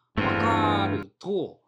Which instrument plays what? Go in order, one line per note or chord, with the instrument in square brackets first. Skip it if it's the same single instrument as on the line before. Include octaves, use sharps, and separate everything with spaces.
[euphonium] E2 [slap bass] G2 [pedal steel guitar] A3 F4 [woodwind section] C4 D4 F#4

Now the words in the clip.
わかると、